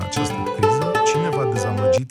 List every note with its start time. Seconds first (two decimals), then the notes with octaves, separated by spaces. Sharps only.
0.01 D4
0.16 D3
0.30 G3
0.46 B4
0.63 A4
0.82 D5
0.95 A4
1.14 D3
1.33 G4
1.56 B3
1.77 C4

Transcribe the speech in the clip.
această criză, cine v-a dezamăgit